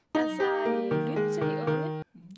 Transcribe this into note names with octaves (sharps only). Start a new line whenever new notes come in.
D#4
G4
A#3
D#3
G#3
D#3
D#3